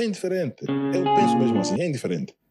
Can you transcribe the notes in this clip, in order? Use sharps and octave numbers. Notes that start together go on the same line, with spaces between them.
C#3
G#4
A#2
D4